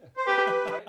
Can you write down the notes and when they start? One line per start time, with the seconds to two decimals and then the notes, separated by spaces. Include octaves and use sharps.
0.17 C5
0.26 G4 B4